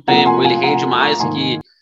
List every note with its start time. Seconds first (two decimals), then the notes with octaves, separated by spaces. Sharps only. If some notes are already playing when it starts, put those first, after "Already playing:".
0.08 C3 F3 A#3 F#5 A#5
0.26 G#5 C6
0.45 F5 G#5
0.63 F#5 A#5
1.01 A#5 C#6
1.20 G#2 D#3 A#3 G#5 C6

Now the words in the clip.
tempo ele rende mais que